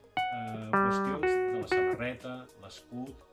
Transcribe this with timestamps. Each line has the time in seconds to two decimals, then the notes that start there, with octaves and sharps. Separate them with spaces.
0.17 F#5
0.73 G3
1.23 F#4
1.72 F#4